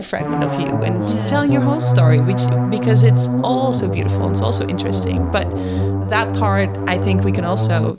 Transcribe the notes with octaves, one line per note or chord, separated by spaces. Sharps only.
D3
C#3
A2
G#2
A2
C3
B2
C3
B2
G2
G2
F#2
E2
F2
G2
F#2
G2
A2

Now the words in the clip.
fragment of you and Yeah. telling your whole story which because it's also beautiful and it's also interesting but that part i think we can also